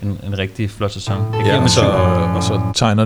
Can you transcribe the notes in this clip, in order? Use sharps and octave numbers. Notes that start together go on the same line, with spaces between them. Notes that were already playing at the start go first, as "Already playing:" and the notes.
A2
A4
F2
D5
F#2
A2